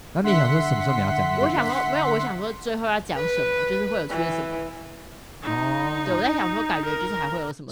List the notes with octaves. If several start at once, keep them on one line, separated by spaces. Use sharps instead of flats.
D3 E5 F#5 C6 B6 C#7
B4
E3
D#4
A#4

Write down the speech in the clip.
那你想说什么时候你要讲那个？我想说没有，我想说最后要讲什么，就是会有出现什么。哦，对，我在想说，感觉就是还会有什么。